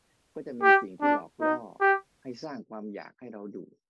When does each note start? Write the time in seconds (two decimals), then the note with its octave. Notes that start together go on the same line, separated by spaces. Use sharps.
0.63 G4
1.02 D4
1.41 D#4
1.81 G4